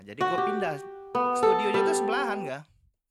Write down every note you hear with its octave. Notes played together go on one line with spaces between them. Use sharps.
F#4
G4
B3
A4
G3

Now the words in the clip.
jadi gue pindah studionya tuh sebelahan gak